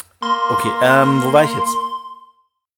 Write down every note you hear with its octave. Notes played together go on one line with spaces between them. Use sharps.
A#3 C6